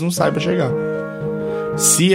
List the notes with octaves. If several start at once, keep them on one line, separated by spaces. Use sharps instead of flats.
D#3 G#3 C#5
A#4
D#3 G#3 A#4
C#5
D#3 G#3 A#4
A#4
G#4
A#4
D#3 G#3 G#4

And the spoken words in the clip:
não saiba chegar. Se